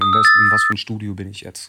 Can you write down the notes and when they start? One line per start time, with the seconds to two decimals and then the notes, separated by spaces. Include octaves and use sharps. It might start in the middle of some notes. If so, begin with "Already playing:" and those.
0.01 D#6
0.13 E6
0.25 A6